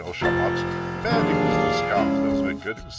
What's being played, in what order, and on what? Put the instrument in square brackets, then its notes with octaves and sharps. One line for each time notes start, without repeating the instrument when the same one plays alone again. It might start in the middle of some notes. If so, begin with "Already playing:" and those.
[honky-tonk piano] F1 F3 A6
[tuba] D#2 [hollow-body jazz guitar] D3 E3 F#3 [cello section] D4 G#4 F5
[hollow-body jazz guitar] G#3 E4 [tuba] C#4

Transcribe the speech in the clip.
aos chamados médicos dos carros, né? Os mecânicos